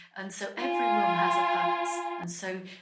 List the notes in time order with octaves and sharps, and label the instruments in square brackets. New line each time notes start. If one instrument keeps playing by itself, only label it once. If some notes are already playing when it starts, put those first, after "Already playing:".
[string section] F4 G#5